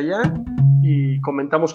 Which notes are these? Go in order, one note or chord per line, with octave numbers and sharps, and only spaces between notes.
E3
A#3
B3
C#3